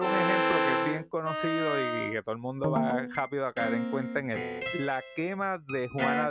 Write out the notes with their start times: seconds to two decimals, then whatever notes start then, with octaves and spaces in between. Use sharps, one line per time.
0.02 E3 C4 A4
1.25 D#4
2.64 D#3
2.76 A#3
2.90 B3
3.15 C7
3.57 A#3 C4
4.35 F2 B2
4.62 C5 E5
5.69 D#6
5.99 A#3 B3 F4 F#4 B4 D#5